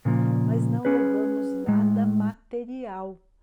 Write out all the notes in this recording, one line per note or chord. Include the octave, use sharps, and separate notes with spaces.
A#2 C#3 F3 A#3
C#4 G#4 B4
A2 G#3